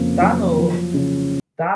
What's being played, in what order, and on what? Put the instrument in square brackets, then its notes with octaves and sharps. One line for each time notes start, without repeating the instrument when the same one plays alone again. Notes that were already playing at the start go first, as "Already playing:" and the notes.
Already playing: [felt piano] F2 C#3 A#3
F#3
F3
C#3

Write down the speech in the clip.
tá no. Tá